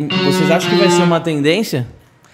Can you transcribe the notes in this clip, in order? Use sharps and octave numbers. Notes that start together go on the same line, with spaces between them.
F#3
F3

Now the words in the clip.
Vocês acham que vai ser uma tendência?